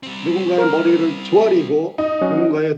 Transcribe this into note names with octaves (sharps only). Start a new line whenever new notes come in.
G3 C4
A#4
D#4
F#3 C#4 F#5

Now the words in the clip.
누군가의 머리를 조아리고 누군가의